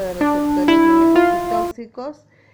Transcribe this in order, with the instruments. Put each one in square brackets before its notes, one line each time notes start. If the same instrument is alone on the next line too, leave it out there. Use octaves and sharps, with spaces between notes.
[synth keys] D4
E4
F4